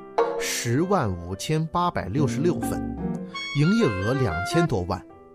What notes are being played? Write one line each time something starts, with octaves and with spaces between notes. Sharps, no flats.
E3 A#4 C#5
A#2 A3 C4
C2 C#4
E3 F#3 A#3
C#6
F6
C5
G6
G4
F5
F4